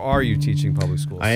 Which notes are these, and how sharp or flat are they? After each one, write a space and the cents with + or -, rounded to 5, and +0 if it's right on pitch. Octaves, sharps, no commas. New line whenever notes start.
D3 -15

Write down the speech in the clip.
are you teaching public school? I